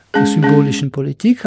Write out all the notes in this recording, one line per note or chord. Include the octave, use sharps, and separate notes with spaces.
G#3 C#4 G#4
G#3 C#4 G#4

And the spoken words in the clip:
der symbolischen Politik.